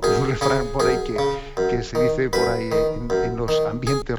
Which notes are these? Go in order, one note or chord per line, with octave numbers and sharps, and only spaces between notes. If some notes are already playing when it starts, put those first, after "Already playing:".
F#2 G#4
C#3 G#4
F#2 G#4
C#3
F#2
D#3
F#2 B4
D#3
F#2
D#3
G#4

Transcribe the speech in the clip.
Un refrán por ahí que, que se dice por ahí en, los ambientes